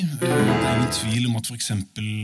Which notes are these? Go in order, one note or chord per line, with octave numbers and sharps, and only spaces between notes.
F3
D3
G#2
E2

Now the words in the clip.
Det er ingen tvil om at f.eks.